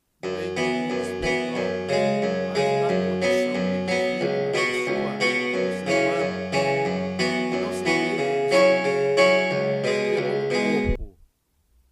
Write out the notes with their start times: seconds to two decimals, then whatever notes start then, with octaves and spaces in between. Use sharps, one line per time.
0.24 F#2
0.57 E3 B3
0.90 F#2
1.23 E3 B3
1.55 F#2
1.89 C#3 G#3
2.22 F#2
2.55 C#3 G#3
2.89 F#2
3.22 F#3 B3
3.55 F#2
3.88 F#3 B3
4.21 C#2
4.54 B2 B3 F#4
4.87 C#2
5.20 B2 B3 F#4
5.54 F#2
5.87 C#3 E3 C#4
6.19 F#2
6.53 C#3 E3 C#4
6.85 F#2
7.19 E3 B3 F#4
7.52 F#2
7.85 E3 B3 F#4
8.18 C#3
8.51 F#3 C#4 E4 C#5
8.84 C#3
9.17 F#3 C#4 E4 C#5
9.51 C#2
9.84 B2 G#3
10.17 C#2
10.50 B2 G#3